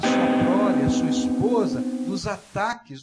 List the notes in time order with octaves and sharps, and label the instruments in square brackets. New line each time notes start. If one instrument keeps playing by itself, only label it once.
[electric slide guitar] B3 C4 D#4 G4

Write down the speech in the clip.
sua prole, a sua esposa, dos ataques